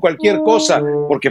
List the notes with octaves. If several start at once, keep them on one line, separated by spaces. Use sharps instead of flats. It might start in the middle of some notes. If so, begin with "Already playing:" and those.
D#4
D3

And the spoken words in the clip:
cualquier cosa, porque